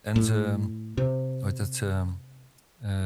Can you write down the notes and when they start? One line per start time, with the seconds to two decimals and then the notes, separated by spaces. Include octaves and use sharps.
0.16 A2
0.98 C3